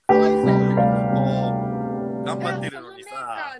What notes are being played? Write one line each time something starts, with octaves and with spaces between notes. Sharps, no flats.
D2 G4 B4
C3 G3
D2 D5 F5
C3 G3